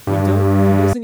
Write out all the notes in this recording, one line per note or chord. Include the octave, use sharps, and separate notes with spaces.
G2